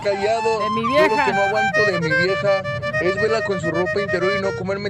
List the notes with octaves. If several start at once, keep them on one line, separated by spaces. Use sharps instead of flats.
A5
G5
A5
C6
D6
C6
A5
G5
G5
D#5
D5
A#4
C5
D5
D5
D5
D5
D#5
D5
D#5
D5
D#5
D5
D#5
D5
D#5
D5
D#5
D5
A#4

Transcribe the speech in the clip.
callado. De mi Yo vieja. lo que no aguanto de mi vieja es verla con su ropa interior y no comerme